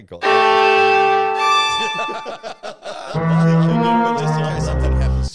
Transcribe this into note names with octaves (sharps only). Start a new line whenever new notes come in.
A3 G4
A5 D6
E3
A#3
D#3
C2